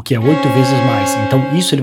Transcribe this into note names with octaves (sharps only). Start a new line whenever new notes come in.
C#4 C5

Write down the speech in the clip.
que é oito vezes mais. Então, isso ele